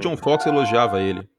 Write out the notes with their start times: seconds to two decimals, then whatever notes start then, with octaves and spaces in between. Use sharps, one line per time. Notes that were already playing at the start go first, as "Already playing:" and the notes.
0.22 A5
0.31 F#5
0.40 F5
0.49 C6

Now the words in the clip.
de John Fox elogiava ele.